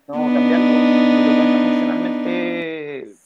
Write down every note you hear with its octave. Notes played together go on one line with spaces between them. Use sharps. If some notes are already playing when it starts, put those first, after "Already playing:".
B3 D4 D#4